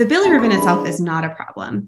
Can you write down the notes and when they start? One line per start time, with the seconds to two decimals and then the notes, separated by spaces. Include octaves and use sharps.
0.23 B2 G#3 C#4 E4 A5
0.39 C#6
0.55 E3 G#3 D4 B5